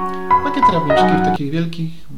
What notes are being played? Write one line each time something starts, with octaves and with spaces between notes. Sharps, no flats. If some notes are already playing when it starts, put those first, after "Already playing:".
Already playing: F#3 C#4 F#4 C#6
B5
B5
D#5
F#2 F#3 D#4 F#4 F#5